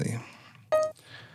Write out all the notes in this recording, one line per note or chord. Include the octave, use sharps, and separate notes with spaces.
D#5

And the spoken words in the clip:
því.